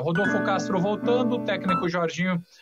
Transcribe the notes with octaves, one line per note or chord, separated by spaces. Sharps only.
F#6
B2 A3 D4 G#6
B2 A3 D4
E6